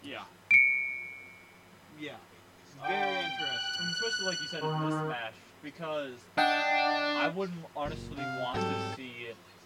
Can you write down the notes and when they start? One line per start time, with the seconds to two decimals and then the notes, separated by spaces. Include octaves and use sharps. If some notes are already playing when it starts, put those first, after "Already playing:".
0.51 C#7 D7
2.83 G5
3.38 F#6
4.61 D#3
6.38 D4 D#5 F#5 G5
7.85 F#1 A#2
8.18 C3 F5
8.54 G#2 F#3 G3 C4 A4 G5